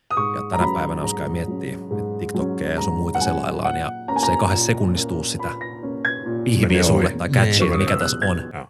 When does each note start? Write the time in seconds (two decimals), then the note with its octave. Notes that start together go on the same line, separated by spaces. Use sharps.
0.11 D#6
0.17 G#2 C#6
0.53 A#5
0.60 F#3 C#4 B5
1.03 G#2 A#5
1.48 F#3 C#4
1.91 G#2
2.35 F#3 C#4
2.78 G#2 A#5
3.15 F#5
3.21 F#3 C#4 G#5
3.64 A#2 F#5
4.08 C#4 A#5
4.11 A#3
4.16 G#5
4.23 A#5
4.52 A#2
4.96 A#3 C#4
5.39 A#2 B5
5.61 A#6
5.82 A#3 C#4
6.05 G#6
6.26 A#2
6.69 A#3 C#4
7.13 E2
7.57 C#3 F#3 C#4 C#6
7.74 D#6
7.87 E6
8.00 E2 F#6
8.22 G#6